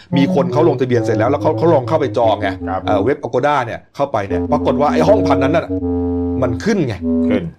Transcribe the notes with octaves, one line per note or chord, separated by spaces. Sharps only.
F3
F#3
F3
B2
A2
G2
G#2
A2
A#2
A2
G#2
G2
F#2
F2
F#2
F2
E2
F2
E2
E2
F#2
F#2
F2
E2